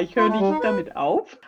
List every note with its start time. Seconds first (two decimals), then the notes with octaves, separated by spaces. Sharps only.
0.18 F4
0.28 A3
0.39 G3
0.50 D#4
0.61 B4